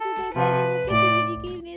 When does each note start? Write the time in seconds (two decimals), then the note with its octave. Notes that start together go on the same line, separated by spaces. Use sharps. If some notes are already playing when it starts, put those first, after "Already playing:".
Already playing: A4
0.35 C3 F3 B4
0.90 A2 D5